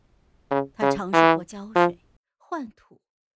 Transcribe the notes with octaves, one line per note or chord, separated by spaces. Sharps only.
C#3
C#3
E3
F3